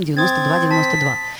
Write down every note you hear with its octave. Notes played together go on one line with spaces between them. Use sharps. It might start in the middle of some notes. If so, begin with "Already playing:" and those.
C4 D#6 G#6 A6
A5 B6